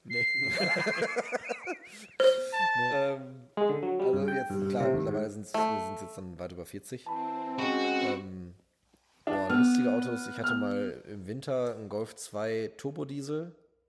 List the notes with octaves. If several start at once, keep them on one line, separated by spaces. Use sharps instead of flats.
C7
C5
A5
G#3
D3
F#3
G3
G2
G5
G2
G2
C3
D#2
G#2
A3
E3 C4 A5 B5
G#3 C#4 F#4 G5 B5
D4
B3 F6
F6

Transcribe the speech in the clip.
Nee. Ähm, also jetzt, klar, mittlerweile sind es jetzt dann weit über 40. Ähm, boah, lustige Autos. Ich hatte mal im Winter einen Golf 2 Turbodiesel,